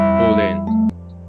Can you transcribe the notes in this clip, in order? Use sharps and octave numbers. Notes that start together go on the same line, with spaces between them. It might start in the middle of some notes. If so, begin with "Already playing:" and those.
Already playing: G3 E4
A3